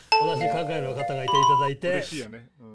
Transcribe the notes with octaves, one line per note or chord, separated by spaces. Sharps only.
A4 A5
D5 F5
B4
D5 F5
G4 B5
C6
B5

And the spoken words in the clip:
同じ考えの方がいていただいて嬉しいよね、うん。